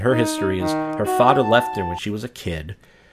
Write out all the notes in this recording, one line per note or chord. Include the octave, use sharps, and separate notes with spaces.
D#4
D#3
F#4
A5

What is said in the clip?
Her history is her father left her when she was a kid.